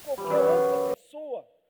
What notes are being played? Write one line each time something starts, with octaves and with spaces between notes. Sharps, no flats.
G3
E3
F#2